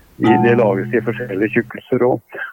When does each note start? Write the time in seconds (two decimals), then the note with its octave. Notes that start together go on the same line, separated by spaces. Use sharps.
0.24 B2 G#3 F4 F#5 A5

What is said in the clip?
Det lages i forskjellige tjukkelser òg.